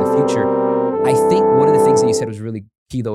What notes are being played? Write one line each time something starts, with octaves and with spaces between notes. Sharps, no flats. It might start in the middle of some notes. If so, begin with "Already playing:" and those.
Already playing: B2 G3 C4 A4
A#4
G2 E3 G3 C4 A4